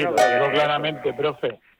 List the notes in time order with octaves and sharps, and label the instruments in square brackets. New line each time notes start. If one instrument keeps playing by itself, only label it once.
[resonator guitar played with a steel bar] D5 D#5 F#5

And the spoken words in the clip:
lo digo claramente, profe.